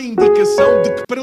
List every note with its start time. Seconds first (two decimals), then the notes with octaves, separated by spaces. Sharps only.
0.18 F#4
0.21 G#4
0.58 C#5
0.64 B4